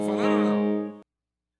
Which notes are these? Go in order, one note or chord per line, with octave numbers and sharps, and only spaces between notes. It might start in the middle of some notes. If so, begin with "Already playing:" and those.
Already playing: G#2
G#3 D#4 A#4 C#5